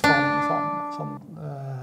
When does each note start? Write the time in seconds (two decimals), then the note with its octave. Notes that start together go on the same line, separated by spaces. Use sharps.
0.04 D4